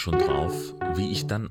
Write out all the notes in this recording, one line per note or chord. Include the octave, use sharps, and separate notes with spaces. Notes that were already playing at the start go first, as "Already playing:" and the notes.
F#2 F#4
G4
F#4
D3
F#2 F#4
D3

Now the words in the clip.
schon drauf, wie ich dann